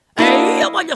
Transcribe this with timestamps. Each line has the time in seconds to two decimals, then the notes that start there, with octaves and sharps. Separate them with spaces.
0.18 A#3 D4 E4 F#4 D#5 F5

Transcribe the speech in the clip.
E io voglio